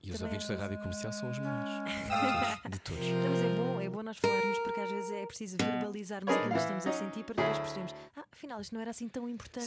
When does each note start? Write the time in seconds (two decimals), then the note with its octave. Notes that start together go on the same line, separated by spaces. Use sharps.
0.19 G#3
1.43 C#4
2.10 A3 F5 G5 D#6 E6
2.95 C3 F3 A#4
4.24 A#4
5.59 B2
6.27 D4 D#4 G#4 A#4 B4 C#5
6.51 E3 E4 F5
6.86 F#3 C#4 D#4
7.37 D2 F#3 A3 E4 G#4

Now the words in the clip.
E os ouvintes da achas? rádio comercial são os melhores. De todos, de todos. Não, mas é bom, é bom nós falarmos porque às vezes é preciso verbalizarmos aquilo que estamos a sentir para depois percebermos, ah, afinal isto não era assim tão importante.